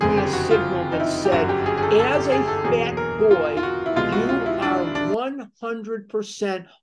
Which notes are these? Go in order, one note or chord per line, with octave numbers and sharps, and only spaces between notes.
F#1 F2 D3 G#4
G4
F#4
F4
D#4
E4
G4
G1 F#2 D3 F#3 F#4
G4
G#4
G#4
A4
A4
G4
G#4
A4
E2 B2 F#3 A#3 G#4
A#4
F4
F4
F#4
E4
C2 B2 G#3 F4
F#4
F4
E4
D4
D4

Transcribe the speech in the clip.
me a signal that said, as a fat boy, you are 100%